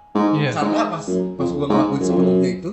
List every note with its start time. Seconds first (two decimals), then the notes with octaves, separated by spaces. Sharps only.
0.15 G#2
0.61 G#2
1.07 F#2
1.38 F2
1.69 G#2
2.00 F#2
2.09 F2
2.17 F#2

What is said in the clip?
Iya. Karena pas pas gue ngelakuin sepenuhnya itu,